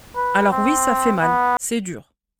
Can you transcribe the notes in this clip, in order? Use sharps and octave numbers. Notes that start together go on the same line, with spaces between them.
B4
C4
B3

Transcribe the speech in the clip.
Alors oui, ça fait mal, c'est dur.